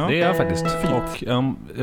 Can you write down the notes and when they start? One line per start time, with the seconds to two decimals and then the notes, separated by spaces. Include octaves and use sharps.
0.21 E3
0.65 E5
0.83 E4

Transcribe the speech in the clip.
Det är jag faktiskt. Fint. Och, um,